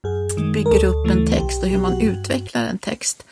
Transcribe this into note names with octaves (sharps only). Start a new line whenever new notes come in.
F#2 G#4
D#3 G#3
A#4
D2 A4
C#3 E3 A3
B1 G4
B2 F#3 G4
F#4
G2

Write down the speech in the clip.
bygger upp en text och hur man utvecklar en text.